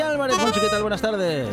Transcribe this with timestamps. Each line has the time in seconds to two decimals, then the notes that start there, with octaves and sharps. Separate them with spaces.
0.31 F#4
0.38 D4
0.45 A4
0.52 D#5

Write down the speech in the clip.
Álvarez. Monchi, ¿qué tal? Buenas tardes.